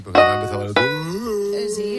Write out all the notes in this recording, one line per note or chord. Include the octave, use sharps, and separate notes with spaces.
F#4 D#5
B4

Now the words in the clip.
porque me ha empezado el otro. eh, sí,